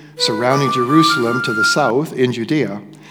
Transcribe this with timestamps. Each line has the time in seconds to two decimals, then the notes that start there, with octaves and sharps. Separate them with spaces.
0.17 B4
0.50 D6
0.87 D6
1.09 F6
1.48 F6